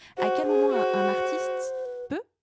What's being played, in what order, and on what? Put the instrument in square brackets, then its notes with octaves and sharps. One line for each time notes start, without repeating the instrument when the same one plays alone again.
[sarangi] F#4 [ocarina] C5
[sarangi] G#4
F#4
[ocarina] B4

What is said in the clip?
À quel moment un, artiste peut